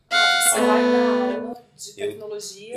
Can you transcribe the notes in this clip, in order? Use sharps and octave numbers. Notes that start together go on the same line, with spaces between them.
F5 F#5
A3 B3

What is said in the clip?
Ah, você Aula, vai dar né? aula de Eu- tecnologia.